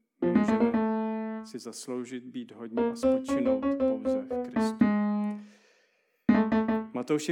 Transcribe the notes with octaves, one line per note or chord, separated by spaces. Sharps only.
F3
G#3
A3
A#3
A3
A#3
C4
C#4
C4
C#4
C4
C4
B3
A3
G#3
G#3
A3
A3
A3